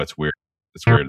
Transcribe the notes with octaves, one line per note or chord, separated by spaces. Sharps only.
A#2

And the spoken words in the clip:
It's weird. It's weird.